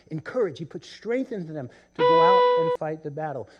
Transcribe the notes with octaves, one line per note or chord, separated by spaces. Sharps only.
B4